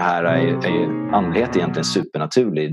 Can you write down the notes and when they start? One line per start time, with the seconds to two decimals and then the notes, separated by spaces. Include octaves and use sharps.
0.24 C3 F#3
0.66 A#3 D#4 G#4 C#5
1.09 E2
1.50 B2 F#3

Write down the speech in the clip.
här är är ju andlighet är egentligen en supernaturlig